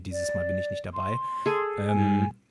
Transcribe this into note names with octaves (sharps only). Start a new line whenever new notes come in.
D5
C6
G#4 A4
G#5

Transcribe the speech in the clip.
dieses Mal bin ich nicht dabei. Ähm, mhm.